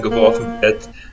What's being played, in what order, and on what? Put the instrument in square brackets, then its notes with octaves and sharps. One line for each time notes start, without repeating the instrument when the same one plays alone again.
[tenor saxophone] A#3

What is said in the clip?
geworfen wird